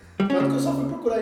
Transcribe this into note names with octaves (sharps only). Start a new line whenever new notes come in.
G3
C#4
C#3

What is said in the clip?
Tanto que eu só fui procurar